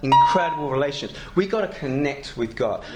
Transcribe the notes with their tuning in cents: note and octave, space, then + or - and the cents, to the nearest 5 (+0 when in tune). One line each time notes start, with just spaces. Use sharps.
A#5 +35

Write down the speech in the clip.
incredible relations. We've got to connect with God.